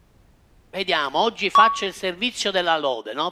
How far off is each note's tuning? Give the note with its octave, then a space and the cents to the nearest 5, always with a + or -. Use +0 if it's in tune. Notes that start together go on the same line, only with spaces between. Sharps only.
C#6 +25